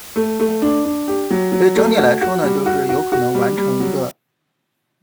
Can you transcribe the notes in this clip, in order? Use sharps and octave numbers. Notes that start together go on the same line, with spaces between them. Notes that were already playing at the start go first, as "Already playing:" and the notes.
A3
A3
D4
D4
G4
F#3
F#3
A3
F#4
F#4
G3
F#4
F#4
F#4
G3
G3
F#3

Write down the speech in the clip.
啊。所以整体来说呢，就是有可能完成一个